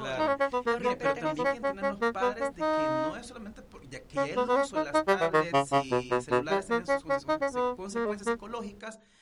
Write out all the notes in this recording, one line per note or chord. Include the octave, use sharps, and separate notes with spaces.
D#4
C#4
C#4
B3
A#3
B3
C#4
D#4
B3
C#4
C#4
C#4
A#3
B3
C#4
D#4
C#4
B3
B3
C#4
D#4
D#4
G3
E3
D#3
C#3
C#3
B2
B2
B2
G3
A#3
C#4
C#4
D#4
C#4
B3
A#3
G#3
A#3